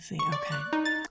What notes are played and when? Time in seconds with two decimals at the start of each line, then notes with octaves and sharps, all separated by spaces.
0.19 C#6
0.32 D5
0.52 F#6
0.73 D#4
0.85 A6